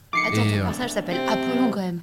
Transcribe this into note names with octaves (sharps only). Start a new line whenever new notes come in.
D3 F3 D#4 D6 C7 C#7
A3 B3 D4
C3 C4
F#3 B3 G4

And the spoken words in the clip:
Attends, ton euh, personnage s'appelle Apollon quand même.